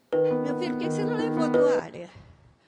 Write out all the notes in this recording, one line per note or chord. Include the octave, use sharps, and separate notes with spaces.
D#3 B4
B3
B3
B3
D#3
B3
D#3
B3
D#4 B4